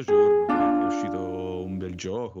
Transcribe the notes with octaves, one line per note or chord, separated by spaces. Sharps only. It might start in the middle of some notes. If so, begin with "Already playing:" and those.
G#4
D4 F4